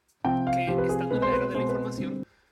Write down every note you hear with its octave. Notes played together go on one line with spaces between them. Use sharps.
C3 F3 C4 G5
F5
C3 F3 C4 G4
B4
G#4
B2 G#3 C4 B4
C5
B4
B2 G#3 C4 C5
B4
D3 G3 C4